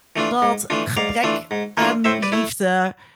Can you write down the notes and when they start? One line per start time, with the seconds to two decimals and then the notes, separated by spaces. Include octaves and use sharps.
0.16 E3 A3 D4 F4
0.42 G#2
0.70 E3 A3 D4 F4
0.97 G#2 D5 F5
1.23 E3 A3 D4 F4
1.51 G#2
1.77 E3 A3 D4 F4
2.04 A2 C5 E5
2.22 B4 D5
2.32 A3 E4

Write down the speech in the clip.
dat gebrek aan liefde.